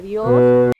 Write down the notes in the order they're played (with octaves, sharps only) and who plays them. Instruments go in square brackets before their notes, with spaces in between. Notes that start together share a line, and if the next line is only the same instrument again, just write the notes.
[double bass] B2